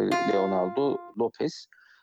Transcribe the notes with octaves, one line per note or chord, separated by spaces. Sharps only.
F4